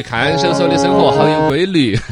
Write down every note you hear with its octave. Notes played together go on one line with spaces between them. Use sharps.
G#2 C#3 C#4
F3 G#3
G#2
F3 G#3
C#4
G#2 D#3 D#4